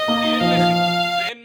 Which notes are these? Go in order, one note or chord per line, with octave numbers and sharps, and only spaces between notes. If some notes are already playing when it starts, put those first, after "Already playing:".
Already playing: D#5
A#3
D#4
F3 F5
F3